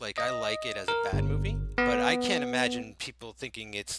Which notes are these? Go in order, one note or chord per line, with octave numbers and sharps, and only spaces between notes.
D#5
A#4
G1
B3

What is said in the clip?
Like I like it as a bad movie, but I can't imagine people thinking it's